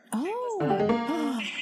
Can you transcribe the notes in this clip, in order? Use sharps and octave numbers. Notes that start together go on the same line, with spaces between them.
D3
G4
G#3
A#3